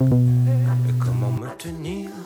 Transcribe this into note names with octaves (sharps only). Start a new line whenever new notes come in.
C3
B2